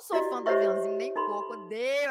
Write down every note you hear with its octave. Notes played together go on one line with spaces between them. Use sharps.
E4 F#4 G4 D5 D#5
G4 C5 C#5 D#5 E5 C#6
D#4 A4 B5 C6